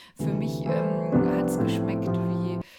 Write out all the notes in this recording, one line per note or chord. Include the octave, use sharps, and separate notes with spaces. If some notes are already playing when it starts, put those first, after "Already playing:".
D2 C3 E3 A3
E3 A3 E4 A4 C5
C2 C3 F3 B3 D4
A2 F3 A3 C4 E4
A2 F3 A3 E4 G4